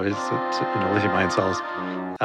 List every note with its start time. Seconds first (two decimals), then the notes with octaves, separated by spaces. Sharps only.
0.11 C4 D4 D#4 F4
1.76 F#2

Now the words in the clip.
is, you know, lithium ion cells uh,